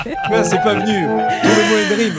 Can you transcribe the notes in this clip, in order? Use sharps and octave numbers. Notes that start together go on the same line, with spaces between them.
G5
F3 A3
G#5
F#5
G#2 G5
G5
G#5
E3 A3 G5
F#5
A#2 F5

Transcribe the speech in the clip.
Ben, c'est pas venu. Trouvez-moi une rime.